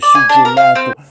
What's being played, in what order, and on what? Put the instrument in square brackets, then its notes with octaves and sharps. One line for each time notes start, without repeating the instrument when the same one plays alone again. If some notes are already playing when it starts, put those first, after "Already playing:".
[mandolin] D5
G#5
D4
A#4
F5
C4